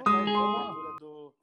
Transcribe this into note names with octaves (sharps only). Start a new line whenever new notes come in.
G#3 D#6
G#4
C6